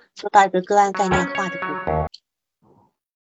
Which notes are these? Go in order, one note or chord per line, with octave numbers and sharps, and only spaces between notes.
F#3
C#4
C#5
F#3
D#2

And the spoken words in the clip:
做到一个个案概念化的部分。